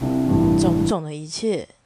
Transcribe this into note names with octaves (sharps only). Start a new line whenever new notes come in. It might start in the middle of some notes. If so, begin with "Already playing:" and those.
Already playing: C2 C3 G3 D4 F4
A1 G2 E3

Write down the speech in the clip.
种种的一切，